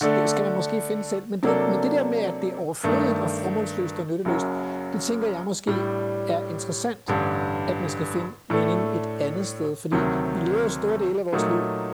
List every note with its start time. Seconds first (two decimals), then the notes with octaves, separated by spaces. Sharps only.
0.01 D3 A3 D4 A4
1.43 C3 F#3 A#3 D4 A4
2.84 G2 D#3 A3 D4
4.25 F#1 F#2 F#3
5.67 A2 G3 D4
7.08 A1 G2 D3 G3
8.50 A2 A3 D4 A4
9.92 D2 C3 D#3 F#3
11.33 A#2 F#3 A3 D#4